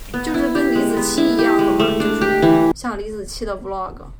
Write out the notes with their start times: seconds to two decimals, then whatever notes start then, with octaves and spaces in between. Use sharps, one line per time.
0.14 B3
0.34 E4
0.55 G4
0.75 G#3
0.97 B3
1.18 E4
1.39 G4
1.59 G#3
1.80 A3
2.00 D4
2.21 G4
2.42 E3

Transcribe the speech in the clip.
就是跟李子柒一样的嘛，就是 像李子柒的 vlog